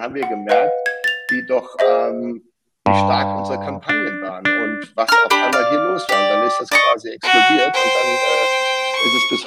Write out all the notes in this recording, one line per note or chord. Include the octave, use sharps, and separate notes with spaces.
F#5
B4 D#5 F5 F#5
G#6
A6 F7
A6
G#4 C5 D#5 E5
G2
D4
D4
A#4 F6
D4 G4 B5
D5 F5
G4 D5
D5 D#5 C#6
F#4
C5 G5
C#6